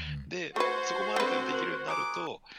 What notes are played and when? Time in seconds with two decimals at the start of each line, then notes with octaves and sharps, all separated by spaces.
0.56 A3 F#4 B4 C5 C#6 G#6
1.16 A3 C4 D4 B4
1.51 A#4 C6 F#6 F#7
1.88 G#5 A#5 D6 D#6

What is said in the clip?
うん、で、そこもある程度できるようになると、